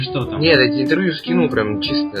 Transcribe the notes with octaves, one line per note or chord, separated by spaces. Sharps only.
F#4
E4
D4
B3
C4
D4
D4